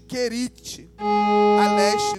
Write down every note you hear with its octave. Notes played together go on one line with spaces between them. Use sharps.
G#3 G#4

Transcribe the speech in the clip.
Querite, a leste